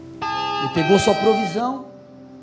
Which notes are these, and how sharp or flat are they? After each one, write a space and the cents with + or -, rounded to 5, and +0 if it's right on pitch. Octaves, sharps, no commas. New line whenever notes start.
G#4 -30 A5 +0
E5 -40 G5 -5